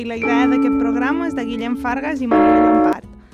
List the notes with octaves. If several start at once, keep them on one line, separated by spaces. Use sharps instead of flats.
C#4 A4 D7
D#4 F#4 A4 C#5 D5 F5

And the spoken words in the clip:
i la idea d'aquest programa és de Guillem Fargas i Marina Llompart.